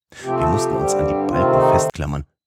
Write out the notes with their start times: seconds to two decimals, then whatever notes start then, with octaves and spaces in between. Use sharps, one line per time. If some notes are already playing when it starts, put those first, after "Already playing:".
0.23 C3 F3 A3 C4 G4
0.36 A4
0.48 G4
0.76 G2 D3 G3 C4
1.28 C3 D#3 A3 C4 F4
1.54 D#4